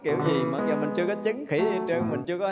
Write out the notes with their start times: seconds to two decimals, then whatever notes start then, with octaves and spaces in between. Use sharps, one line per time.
0.09 B2 D3
0.19 D3
0.25 C#3 E3
0.58 G#3 B3
1.58 F#3 A3
1.93 B2
2.00 A2
2.09 B2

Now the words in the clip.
kiểu gì mà giờ mình chưa có chứng khỉ gì hết trơn, mình chưa có